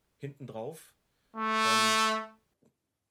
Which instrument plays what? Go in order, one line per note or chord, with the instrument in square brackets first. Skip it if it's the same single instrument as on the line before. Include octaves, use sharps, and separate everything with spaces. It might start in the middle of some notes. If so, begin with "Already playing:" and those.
[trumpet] A3